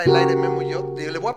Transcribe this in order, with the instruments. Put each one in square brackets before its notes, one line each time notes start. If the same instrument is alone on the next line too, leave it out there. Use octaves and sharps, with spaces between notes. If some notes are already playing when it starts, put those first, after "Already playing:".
[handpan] C#3 F#4 G4 A#4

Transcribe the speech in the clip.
del aire, Memo y yo. le voy a